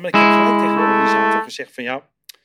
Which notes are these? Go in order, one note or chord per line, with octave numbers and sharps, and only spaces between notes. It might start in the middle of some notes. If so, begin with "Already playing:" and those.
G#3 E4
A3